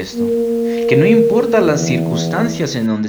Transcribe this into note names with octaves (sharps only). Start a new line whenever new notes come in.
A#3
E2